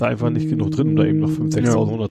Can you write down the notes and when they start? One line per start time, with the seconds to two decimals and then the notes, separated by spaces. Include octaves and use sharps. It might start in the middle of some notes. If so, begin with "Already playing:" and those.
0.21 D#3
0.79 D#3
1.37 D#3
1.66 D#3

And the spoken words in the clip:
da einfach nicht genug drin, um da eben noch 5.000, 6.000 ja.